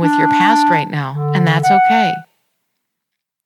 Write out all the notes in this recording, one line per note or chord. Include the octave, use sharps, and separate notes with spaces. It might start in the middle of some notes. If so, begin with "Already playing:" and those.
D4
D3
F#5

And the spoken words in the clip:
with your past right now, and that's okay.